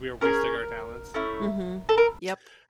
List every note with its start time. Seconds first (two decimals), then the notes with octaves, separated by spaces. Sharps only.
0.21 C#4 E4 G#4 A#4
1.14 A3 C#4 E4
1.89 A4
1.98 A#4